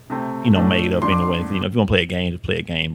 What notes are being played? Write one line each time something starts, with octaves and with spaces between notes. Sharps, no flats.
C3 A3 C4
A2 A3 D4
F2 F3 D4 C6
D6
C6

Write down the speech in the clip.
you know made up anyway. You know, if you want to play a game, just play a game.